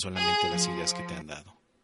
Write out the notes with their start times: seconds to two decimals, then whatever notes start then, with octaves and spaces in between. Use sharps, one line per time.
0.16 G#4
0.49 F3